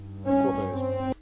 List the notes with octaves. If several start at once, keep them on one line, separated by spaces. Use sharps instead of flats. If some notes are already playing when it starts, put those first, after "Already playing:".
Already playing: G2
C#4
C4